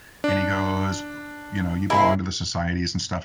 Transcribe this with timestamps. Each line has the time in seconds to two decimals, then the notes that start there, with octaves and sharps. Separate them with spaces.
0.24 D4
1.90 C3 G#3 A#3 E4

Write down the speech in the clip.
And he goes, you know, you belong to the societies and stuff.